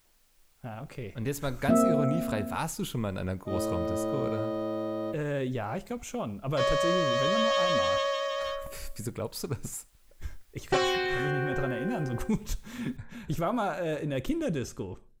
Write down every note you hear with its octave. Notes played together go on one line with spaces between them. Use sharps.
A#3 C4 E5
A2 D#5
C#5 D#5
C4 F#4